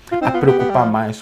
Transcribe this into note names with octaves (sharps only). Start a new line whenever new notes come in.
F4
C4 D#4
B3 F4
B3 G4
B3
G3
F3